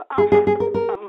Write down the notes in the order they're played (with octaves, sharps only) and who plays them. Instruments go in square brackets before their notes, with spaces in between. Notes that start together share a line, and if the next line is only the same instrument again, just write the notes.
[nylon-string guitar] G#4
G#4
G#4
A#4
A#4